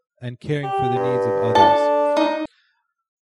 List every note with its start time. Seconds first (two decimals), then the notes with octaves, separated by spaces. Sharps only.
0.63 G4
0.96 G2
1.55 D4 A4 A5
2.17 D#4